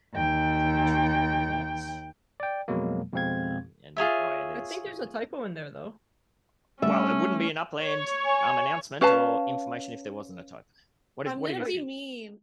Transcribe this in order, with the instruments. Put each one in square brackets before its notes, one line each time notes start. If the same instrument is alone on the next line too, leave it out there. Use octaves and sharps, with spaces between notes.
[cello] D#2 G5
[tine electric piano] D5 G5
F2 B2 F#3 G#3 A#3
F2 B2 G#3 C4 F5 G#6
[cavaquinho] F4 G#4 C#5 E5
[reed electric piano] G3 [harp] A3 D4 E4 [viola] C#4 [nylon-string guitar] E5
[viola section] C#5
[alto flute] G#5
[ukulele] C#4 B4 F5 A5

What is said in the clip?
So make sure you go and do that. Um, and oh yeah, I think there's a typo in there though. well, it wouldn't be an upland um announcement or information if there wasn't a typo. What, I'm what gonna you be mean.